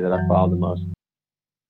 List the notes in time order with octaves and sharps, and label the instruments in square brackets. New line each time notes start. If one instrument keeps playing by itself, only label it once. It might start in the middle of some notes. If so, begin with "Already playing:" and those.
[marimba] F#2
F#3
E3